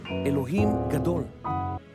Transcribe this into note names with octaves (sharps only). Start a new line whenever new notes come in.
F#2 B4 D7 D#7 F7
D1 C4 F4 G#4 D5 F#5
F#1 F#5 B5 D#6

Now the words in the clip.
אלוהים גדול.